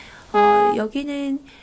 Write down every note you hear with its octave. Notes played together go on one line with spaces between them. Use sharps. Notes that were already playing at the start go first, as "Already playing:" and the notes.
G#4